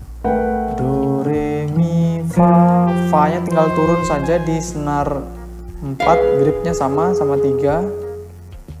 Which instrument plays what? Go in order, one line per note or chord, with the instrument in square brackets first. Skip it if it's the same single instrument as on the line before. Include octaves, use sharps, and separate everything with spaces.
[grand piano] A3 A#4 B4 F#5 G5
[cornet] A#3
G4
E4
C5
G#5
[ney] G#4 [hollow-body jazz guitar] B4 F5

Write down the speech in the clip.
Do re mi fa. Fa nya tinggal turun saja di senar 4 gripnya sama sama tiga.